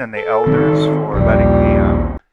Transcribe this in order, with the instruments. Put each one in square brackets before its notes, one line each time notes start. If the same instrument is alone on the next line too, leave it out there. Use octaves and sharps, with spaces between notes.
[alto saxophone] A4
[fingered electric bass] D#3 C4
[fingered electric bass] A#1 D#2 [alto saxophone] G3